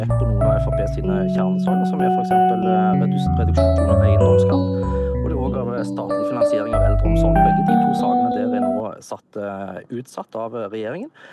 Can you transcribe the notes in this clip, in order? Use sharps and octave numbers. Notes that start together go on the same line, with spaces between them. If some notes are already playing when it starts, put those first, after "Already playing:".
Already playing: A#2
A#1 D5
C#3 E5
C#3 E5
F#3
F#3
F#3 F#5
F#3 F#5
F#3 F#5
F#3
C#3
E2
C#4 E5
D5
G2 C#5
F#3 B4
C#4
C#2 B4
B2
G3
D4
D4 D5
D4 D5
G1 E5
E3
G3 G5
A#3 F#5
B3
B3
E5